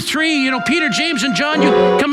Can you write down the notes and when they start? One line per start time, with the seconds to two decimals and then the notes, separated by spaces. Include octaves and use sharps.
0.19 F5
1.56 F#3 C4 G4 G#4 B4 C#5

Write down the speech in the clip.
three, you know, Peter, James, and John, you come